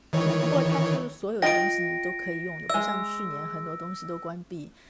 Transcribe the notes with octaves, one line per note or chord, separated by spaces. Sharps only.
D#3 E3 C#5
F4 D#5 G5 A#6 D7
G#3 E5 E6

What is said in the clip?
那不过它就是所有的东西你都可以用的，不像去年很多东西都关闭。